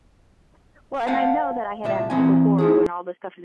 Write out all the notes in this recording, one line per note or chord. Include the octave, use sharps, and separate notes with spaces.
C5 F5 F#5 G#5 A5
C2 A#2 E5 A5
E3 C4 G#5
D#4 E4 G#4